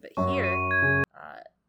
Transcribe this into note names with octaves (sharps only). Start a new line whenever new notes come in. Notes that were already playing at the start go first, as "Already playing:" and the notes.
F#2 F#3 C#6
D#7
G#6
C#3